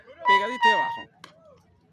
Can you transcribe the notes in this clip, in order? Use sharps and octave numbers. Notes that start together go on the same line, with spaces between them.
B5
A#5